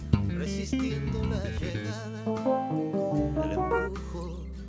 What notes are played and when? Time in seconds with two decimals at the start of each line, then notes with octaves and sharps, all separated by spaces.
0.13 G2
0.29 F3
0.46 G3
0.73 C4
0.90 C#3
1.07 B1
1.23 B1
1.44 A2
1.62 D2
1.74 G#2
2.26 A3
2.46 C4
2.70 D#3
2.93 G3
3.11 D3
3.36 D#4
3.57 F#4
3.71 A#4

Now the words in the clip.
resistiendo la llegada del embrujo